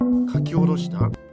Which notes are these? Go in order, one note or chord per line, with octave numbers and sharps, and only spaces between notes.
B3
D3
F3
A2